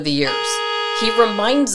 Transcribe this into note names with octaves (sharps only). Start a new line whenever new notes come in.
G#4 A#4